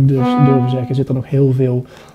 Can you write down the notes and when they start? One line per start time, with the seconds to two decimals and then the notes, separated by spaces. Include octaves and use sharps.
0.18 B3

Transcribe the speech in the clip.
ik durf- durven zeggen, zit er nog heel veel